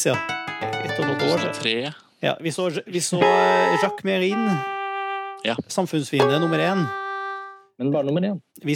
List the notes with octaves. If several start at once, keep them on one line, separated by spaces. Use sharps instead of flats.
E4
F#5
G#4
A2
F#5
D5
D4
F5
E4
G#4 A4 A#5 B5
G4
G4 G#4 C#5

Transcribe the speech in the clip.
siden. Ett og et halvt år siden. Ja, vi så, vi så Jacques Merin, Ja. samfunnsfiende nummer én. Men bare nummer én. Vi